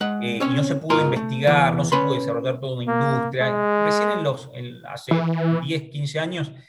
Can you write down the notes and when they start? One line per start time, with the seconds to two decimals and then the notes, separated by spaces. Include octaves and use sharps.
0.01 G#3 F#5
0.40 C4 C#4 C#5
0.90 G#2 B2 F4 A#4 C6
1.16 A3
1.47 E2 E3
1.92 C#4 B4 B5 C6
2.88 A#3
3.41 G#3
5.11 E3